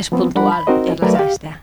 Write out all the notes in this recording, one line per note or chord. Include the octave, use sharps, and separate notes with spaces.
F3 B3 C4
G3 D4 A#4 F#5 B5
B5
C4 D#4 F#4 A#4 C5 D#5
F#3 A3 A#4 B4 D5 E5
G4 F5